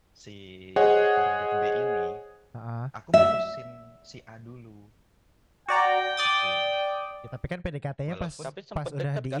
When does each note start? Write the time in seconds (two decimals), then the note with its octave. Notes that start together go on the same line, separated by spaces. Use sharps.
0.76 G#4 C5 C#5 D#5 F#5
3.14 E5
5.68 F#4 D5 G5 A#5
6.17 D5 D#6 A6